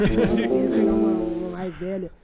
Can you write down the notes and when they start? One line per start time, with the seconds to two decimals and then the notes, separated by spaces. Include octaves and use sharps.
0.09 A2
0.29 A#2
0.42 A#2
0.50 C3
0.71 A2